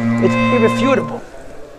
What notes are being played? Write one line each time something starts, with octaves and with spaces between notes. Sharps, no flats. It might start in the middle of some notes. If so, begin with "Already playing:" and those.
Already playing: A#2
C5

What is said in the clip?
it's irrefutable.